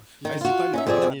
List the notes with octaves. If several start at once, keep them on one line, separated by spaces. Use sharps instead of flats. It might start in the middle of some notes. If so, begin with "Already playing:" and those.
D#3
F4 F#4
C#4 D#4 E5
F2 C4 G#4 D5